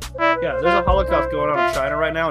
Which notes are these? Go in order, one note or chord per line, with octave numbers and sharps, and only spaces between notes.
C5
E4 D5
B4
C5
F4 C5
E4
F4 E5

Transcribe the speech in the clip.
Yeah, there's a Holocaust going on in China right now,